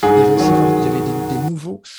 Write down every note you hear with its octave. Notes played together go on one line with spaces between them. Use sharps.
G#2 G#4
D#3 F#3